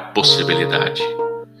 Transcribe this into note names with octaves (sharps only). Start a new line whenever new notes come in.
D3
C#3 A#4
A#4
A#4
A#4
A#4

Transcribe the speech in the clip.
possibilidade.